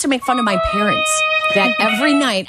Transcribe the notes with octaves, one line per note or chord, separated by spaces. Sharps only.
C#6
D#6
E5
D#5
D#5
F#5
E5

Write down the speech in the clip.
to make fun of my parents that every night